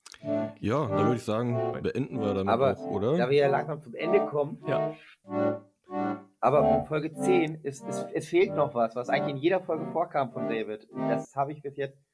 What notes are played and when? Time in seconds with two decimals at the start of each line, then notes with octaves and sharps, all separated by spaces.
0.21 A2 A3 D4
0.84 D#3 G3 D4 G4
1.48 A#2 A3 C4 F#4
2.11 D3 G3 C4
2.74 D3 A3 C4
3.37 D#3 F#3 A#3 F#4
4.00 D3 A3 D#4 G4
4.63 D#3 A3 D#4 F#4
5.27 A2 G3 D4 F#4
5.89 A2 G3 D4 F#4
6.52 D#2 D3 A3 C4
7.15 D3 G3 C4
7.78 C3 D#3 G3 A#3
8.41 G2 D#3 G3
9.05 A2 G3 D4 F#4
9.67 C3 F#3 A#3
10.30 C3 D#3 A3 D4 G4
10.94 D#3 A3 C4 D#4 G4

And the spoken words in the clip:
Ja, da würde ich sagen, beenden wir damit Aber auch, oder? da wir ja langsam zum Ende kommen, Ja. aber in Folge 10 ist, ist, es fehlt noch was, was eigentlich in jeder Folge vorkam von David. Ich- Das habe ich bis jetzt,